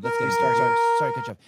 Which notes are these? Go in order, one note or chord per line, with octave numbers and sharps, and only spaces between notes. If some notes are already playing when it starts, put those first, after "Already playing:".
A#4